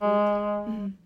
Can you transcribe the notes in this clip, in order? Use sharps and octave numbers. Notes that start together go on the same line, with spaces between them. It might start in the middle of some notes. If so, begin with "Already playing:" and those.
Already playing: G#3